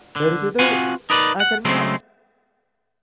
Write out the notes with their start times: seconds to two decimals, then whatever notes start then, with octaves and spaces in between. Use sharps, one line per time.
0.16 D3
0.59 C4 F4 F#4 F5 F#5 G#5
1.10 D#4 A#4 B4 D5
1.40 F#5
1.65 C#3 F#3 G#3 A3 C4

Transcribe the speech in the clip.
dari situ akhirnya